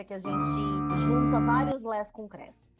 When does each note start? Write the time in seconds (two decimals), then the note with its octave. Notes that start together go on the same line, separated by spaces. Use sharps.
0.24 D3 D6
0.29 D2 D#6
0.40 D6
0.90 D2 D3 D6
1.55 F#5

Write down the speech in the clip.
é que a gente junta vários lés com Cresce.